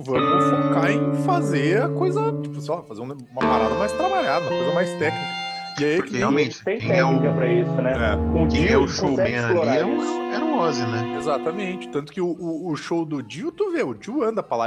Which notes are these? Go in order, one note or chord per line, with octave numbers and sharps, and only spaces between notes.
D3 C#4 A4 D#6
D#2 A3 C5 D6
F3 A#5
F5 G5
C#3 E3
F#1 D#2
B3 F4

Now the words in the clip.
Vamos focar em fazer a coisa, tipo, lá, fazer um- uma parada mais trabalhada, uma coisa mais técnica. E aí Porque que realmente, Tem quem é técnica o, pra isso, né? É, Com o quem Dio, é o showman ali é o- era o Ozzy, né? Exatamente. Tanto que o, o, o show do Dio, tu vê, o Dio anda pra lá